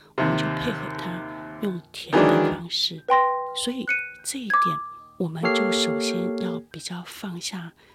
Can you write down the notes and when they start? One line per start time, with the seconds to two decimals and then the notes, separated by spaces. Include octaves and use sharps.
0.18 D#2 C3
2.13 D#3 E3 F#3 G#3 D4
3.09 B4 G5 C6 A#6
3.88 F#6 C#7 D#7
4.50 D6 G#6
5.43 A#3 G4 A4 C#5 F6 C7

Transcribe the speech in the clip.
我们就配合他用甜的方式。所以这一点，我们就首先要比较放下